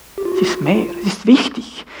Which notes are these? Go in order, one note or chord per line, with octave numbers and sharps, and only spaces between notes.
G4
F4
F#4
F4